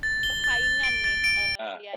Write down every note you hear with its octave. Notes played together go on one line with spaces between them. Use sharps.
A6
G7
A6
A6
D7
A6
D7